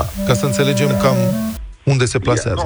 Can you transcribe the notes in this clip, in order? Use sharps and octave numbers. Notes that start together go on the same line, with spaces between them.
G3
G3
F#3
A3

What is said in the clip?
Da. Ca să înțelegem cam unde se plasează.